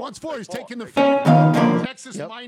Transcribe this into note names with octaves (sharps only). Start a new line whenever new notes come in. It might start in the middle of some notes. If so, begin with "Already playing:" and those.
C#4
C#2 D#3 B3 F5
B1 F2 D3 F3 A#3 B5